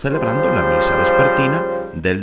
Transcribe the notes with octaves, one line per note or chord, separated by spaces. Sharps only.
C#3 F3 G3 C5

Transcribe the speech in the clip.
celebrando la misa vespertina del